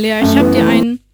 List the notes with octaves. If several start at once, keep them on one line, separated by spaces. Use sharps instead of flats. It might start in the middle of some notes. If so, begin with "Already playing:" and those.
F#2 A3
E3 B3
E3 A3
C4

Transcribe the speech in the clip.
Lea, ich habe dir einen